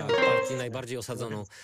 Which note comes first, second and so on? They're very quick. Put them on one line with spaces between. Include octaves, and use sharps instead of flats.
A#4 C#5 C4 C5